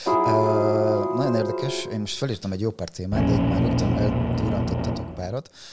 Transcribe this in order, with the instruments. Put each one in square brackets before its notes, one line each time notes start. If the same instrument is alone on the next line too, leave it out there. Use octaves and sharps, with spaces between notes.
[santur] F#3 E4 F4 G#4
C5
[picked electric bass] E1 A#1 C#4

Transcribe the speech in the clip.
Uh, nagyon érdekes, én most felírtam egy jó pár témát, de itt már rögtön eldurrantottatok párat.